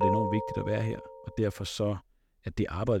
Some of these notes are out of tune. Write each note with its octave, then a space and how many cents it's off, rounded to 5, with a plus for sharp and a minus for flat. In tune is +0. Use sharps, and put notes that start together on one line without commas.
A4 +30 C5 +10 A#5 +0